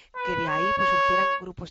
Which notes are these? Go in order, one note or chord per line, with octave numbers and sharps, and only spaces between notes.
B4
C#5
C#5